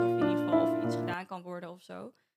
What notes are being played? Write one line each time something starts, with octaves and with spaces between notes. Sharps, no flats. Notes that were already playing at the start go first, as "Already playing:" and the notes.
Already playing: A#2 F4
D4
E4
A#2